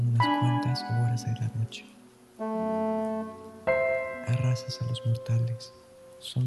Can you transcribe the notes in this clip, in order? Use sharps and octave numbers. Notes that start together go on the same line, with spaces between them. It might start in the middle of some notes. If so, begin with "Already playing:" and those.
D4 G#5 B5
F#5
A3
C5 E5 C7